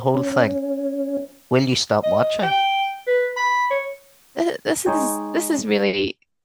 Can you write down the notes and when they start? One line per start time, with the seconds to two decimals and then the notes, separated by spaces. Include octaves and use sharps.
0.15 C#4
2.04 D#5
2.43 G5
3.07 B4
3.37 B5
3.71 C#5
4.86 G#3 D#4 C#5 G5